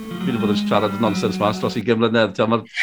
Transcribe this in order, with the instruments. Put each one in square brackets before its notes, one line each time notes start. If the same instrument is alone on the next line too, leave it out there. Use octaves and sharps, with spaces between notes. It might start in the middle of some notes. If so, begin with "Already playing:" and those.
Already playing: [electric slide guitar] A3
F3
F#3
G3
G#3
G3
F#3